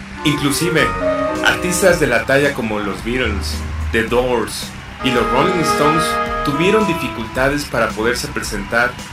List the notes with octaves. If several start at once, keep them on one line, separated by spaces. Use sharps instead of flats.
D4 F4
G4
A#4
F#2 F#3 A#4 B4 D#6
C#4 D5 D#5
D#4 F#4 C5 A5
D#2
A#3 G#4 D#5
E4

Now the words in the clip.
Inclusive, artistas de la talla como los Beatles, The Doors y los Rolling Stones tuvieron dificultades para poderse presentar